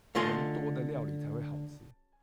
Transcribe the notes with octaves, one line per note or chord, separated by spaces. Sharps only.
D3 A3 F4 D#5 G#5 C6